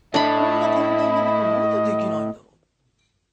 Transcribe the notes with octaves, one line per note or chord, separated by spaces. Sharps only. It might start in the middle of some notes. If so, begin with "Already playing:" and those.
A2 A3 D4 E4 D#5 B5